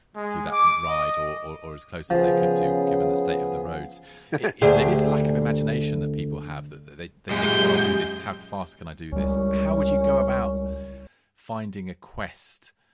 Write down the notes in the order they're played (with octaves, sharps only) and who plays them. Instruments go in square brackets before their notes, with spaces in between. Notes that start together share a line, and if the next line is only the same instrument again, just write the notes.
[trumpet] G#3
D6
D#5
[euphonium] C#3 [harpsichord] F3 [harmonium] B3 G#4
[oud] D2 G4 G#4
[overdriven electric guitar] F#2 A#2 [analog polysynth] G#3 [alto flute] G4 [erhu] G6
[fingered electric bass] C#2 G3 [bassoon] C#4